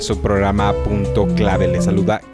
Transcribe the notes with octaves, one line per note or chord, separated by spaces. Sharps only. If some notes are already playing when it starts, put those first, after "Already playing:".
Already playing: G#4
D2
D2
D2
C3 B4
C2
C3
C2
F3
C2
B4
C3 C5
F3
D5
F3